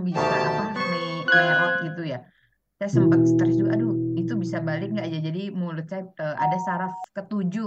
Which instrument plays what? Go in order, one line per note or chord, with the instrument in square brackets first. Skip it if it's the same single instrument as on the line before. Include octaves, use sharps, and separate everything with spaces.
[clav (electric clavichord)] D2 B2 D#3 [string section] G4 A5
[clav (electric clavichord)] B3 C5 [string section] C#6
[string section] C4 F4 [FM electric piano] F#6 G#6
[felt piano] E1 E3
[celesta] F#5 A#5